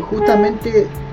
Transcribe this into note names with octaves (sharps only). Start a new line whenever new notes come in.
G#4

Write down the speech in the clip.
justamente